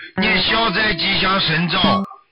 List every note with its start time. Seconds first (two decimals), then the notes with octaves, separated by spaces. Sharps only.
0.18 F#3
0.49 E4
1.84 G3 C#6